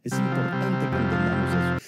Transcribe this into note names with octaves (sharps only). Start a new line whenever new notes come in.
C3 G3
F3
C3 G3
G3
F2 G3
F3
C3 G3
F3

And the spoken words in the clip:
Es importante que entendamos eso.